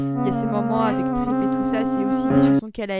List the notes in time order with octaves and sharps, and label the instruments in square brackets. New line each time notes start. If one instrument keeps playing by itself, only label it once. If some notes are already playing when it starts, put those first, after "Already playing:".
Already playing: [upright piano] C#3
[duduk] B3
A#3
A#3
B3
C4
B3
B3
C4
[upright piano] C#3 [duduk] C4